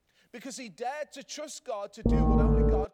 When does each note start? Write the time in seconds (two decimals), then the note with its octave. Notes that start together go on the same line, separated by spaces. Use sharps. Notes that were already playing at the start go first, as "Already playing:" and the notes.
2.05 A1 D#3 A#3
2.36 D3